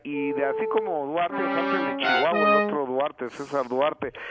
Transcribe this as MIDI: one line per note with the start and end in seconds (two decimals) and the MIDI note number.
0.15 0.98 69
1.31 1.92 55
1.31 2.09 61
2.02 2.21 48
2.02 2.21 77
2.02 2.21 78
2.32 2.76 56
2.32 2.62 75